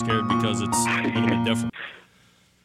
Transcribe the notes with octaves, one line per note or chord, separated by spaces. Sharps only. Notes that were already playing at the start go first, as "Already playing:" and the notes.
Already playing: A#2 C#6
D#6
A#2 C#6
A#2 A#5
A#2